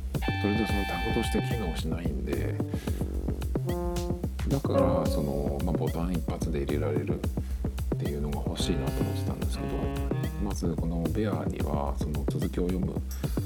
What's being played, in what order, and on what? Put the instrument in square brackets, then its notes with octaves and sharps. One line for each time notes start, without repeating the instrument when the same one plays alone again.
[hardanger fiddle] G5 A5
[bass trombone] D3
F#1
F3
[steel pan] G3 C#4 C5 [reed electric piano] C#5
[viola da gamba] C3
C#3
D#3